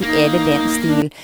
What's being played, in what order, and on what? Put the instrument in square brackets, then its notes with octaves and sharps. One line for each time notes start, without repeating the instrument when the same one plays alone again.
[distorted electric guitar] A#3 [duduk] D#4
[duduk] D4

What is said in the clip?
i alle landsdele.